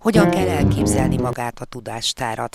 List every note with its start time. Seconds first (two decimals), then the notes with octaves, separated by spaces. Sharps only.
0.15 E3 F3
0.40 F#2
0.60 G#1 C#2 G2
0.78 D#2 G#2
0.98 F1
1.19 B2